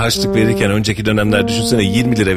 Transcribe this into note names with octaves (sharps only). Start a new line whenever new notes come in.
G3
A#3
A#3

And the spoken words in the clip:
haçlık verirken önceki dönemler düşünsene 20 lira